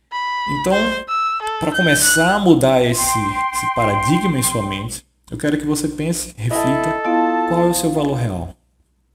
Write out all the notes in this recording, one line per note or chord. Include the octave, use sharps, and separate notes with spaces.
B5
C5
E6
A4
G6
F#6
G5 C6
E4 A4 D#5 A5
B3 E4 F4 A5